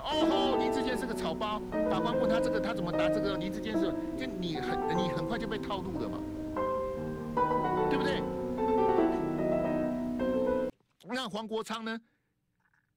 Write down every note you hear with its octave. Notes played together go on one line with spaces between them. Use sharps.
F#2 D#4 D#5
E4 E5
B3 G4 G5
B3 A4 A5
B3
F#3
F#3
F#3
F#3
A3 D#4 D#5
B4
E3
B4
C4 D#4 C5
D#4
C4
D#3
F#2 D#4 D#5
C4
D#4
F#3
D#4 E4 E5
D#4
C3
F#3
B3 F#4 F#5
G4 G5
B3
A4 A5
E3 C5 C6
E3
C3
C3
G2
D#4
D#4
D#4
G3 C5 C6
G3
D#2
D#2
D#3 B4 B5
B4 B5
F#3
F#4 F#5
F#3 A4 A5
F#2
C4
B2
C4 A4 A5
A4 A5
B2 G4 G5
F#4 F#5
F#3 E4 E5
D#3
F#3 D#5
E5
B3
D#4 D#5
B3
D#4
F#3 C4 C5
A4
D#4
B4